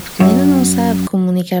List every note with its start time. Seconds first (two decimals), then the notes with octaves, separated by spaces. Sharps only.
0.20 F#2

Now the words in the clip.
pequenina, não sabe comunicar